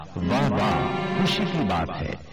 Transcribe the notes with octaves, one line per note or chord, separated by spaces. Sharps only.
F#1 G3 G#3 C4 E4
D#2 C3 F#3 G3 C4 F4 F#4
D2 C#3
B1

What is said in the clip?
واہ واہ، خوشی کی بات ہے،